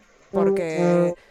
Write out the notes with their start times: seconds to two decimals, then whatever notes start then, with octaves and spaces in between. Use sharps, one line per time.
0.34 G3
0.76 F3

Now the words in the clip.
Porque